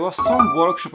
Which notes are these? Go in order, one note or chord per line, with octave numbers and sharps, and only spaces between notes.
C#6
E5
F#5
D6